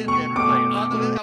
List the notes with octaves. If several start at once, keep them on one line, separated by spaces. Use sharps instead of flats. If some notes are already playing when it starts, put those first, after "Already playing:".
Already playing: B2 A3
C#6
B2 A3 D6
B2 A3